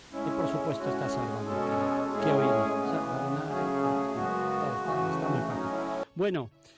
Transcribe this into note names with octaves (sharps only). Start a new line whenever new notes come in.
A2 G#3 C#4 E4
A2 G#3 C#4 F#4
G#4
B2 G#3 C#4 A4
A2 G#3 C#4 G#4
C#3 E3 B3
C#3 F#3 A3 C#4 G#4
G#4
F#2 C#3 G#3 B3 F#4
C#3 E3 A3
A2 F#3 C#4 D#4
E4